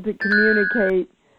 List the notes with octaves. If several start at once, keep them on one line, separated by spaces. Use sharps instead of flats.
G6 A6
F#6 G#6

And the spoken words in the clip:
to communicate